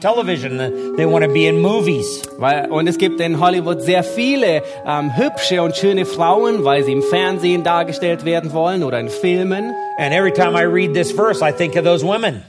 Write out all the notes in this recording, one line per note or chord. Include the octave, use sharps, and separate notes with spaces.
B3
G4
G4
B3
G#4
G#4
G#4
G#4
C#4
C#4
C#4
G4
E4
E4
C#4
G4
E4
C#5
C#5
A#4
C#5
C#4
G#5
G#5
E5
C#5
E5
G4
C#4
G#4
C#4
G#4
G#4
C#4
G5
C#4
C#5
D#4
A#3
D#4
E5
E5
G#4
E5
G4
G#5
G#5
C#5
G#4
A#3
G#4
A#3
G4
B4
B4
G4
G4